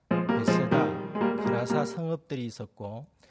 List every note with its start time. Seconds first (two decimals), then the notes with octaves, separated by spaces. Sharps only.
0.11 F3 G#3
0.29 G3 A#3
0.47 F3 G#3
0.71 D#3 G3
1.15 G#3
1.21 G3 A#3
1.38 G#3
1.45 G3 A#3
1.70 G3 A#3